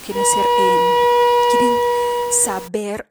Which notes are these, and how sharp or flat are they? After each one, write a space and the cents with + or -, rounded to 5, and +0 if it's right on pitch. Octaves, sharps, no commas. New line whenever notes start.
B4 -40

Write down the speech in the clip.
quieren ser, em, quieren saber